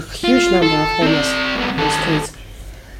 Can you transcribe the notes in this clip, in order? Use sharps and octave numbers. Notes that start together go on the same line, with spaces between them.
F4
A4
C4 D5
C2 B3
D#2 A4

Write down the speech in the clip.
huge number of homeless on streets.